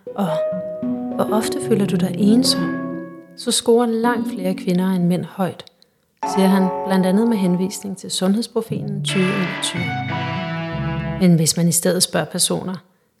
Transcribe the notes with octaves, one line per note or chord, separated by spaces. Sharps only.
B4
D#5
F#3
B3
C#5
F#4
D4
C#3
F3
C4
C#5
E4
F#3 A#3 B3 C#4
C#3 F#3 A5
D3 F#3 C#4
D4 E4
G#2 C3 F#5
E3 B5
F#3
C#2 D#3 G#3